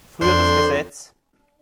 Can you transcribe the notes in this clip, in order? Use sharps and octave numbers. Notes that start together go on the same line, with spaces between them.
F2 D4 A4 C5 C6